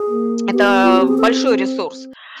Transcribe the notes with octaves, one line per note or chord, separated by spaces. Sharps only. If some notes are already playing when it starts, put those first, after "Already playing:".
Already playing: G#4
A#3
B3 G4
G4
F4
F#4
C4 G4
G#4
A4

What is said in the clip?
это большой ресурс.